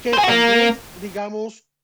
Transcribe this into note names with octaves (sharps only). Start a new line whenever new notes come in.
C5
G#4
F#4
A#3